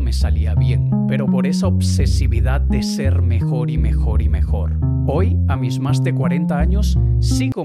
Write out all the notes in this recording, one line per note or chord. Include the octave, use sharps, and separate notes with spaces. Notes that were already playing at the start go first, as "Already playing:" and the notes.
Already playing: C2
D#2
C3
G#3
F#3
F#2
C2
C2
G#3
F2
D#3
C2
D#2
D#2
C3
F2
C3
C3
F3
C2
A#2
C4